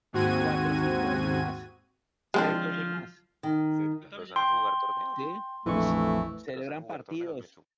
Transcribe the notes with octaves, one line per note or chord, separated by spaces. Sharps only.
D#2 G#2 C4 F#4 G#6 D#7
F3 G#3 C4 D4
D#3
G5 C6
A#1 F2 E3 A3 C#6